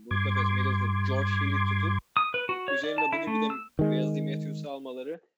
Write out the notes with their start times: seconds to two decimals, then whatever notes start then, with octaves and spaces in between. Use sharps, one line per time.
0.11 G2 C6 D6 G#6
2.17 D#6
2.34 B4
2.49 F#4
2.68 C#5
2.84 D5
2.98 A5
3.13 E4
3.27 A3
3.50 E6
3.79 D#3 G#3